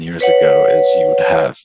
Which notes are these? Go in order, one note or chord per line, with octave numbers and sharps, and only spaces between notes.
B4 C#5 F#5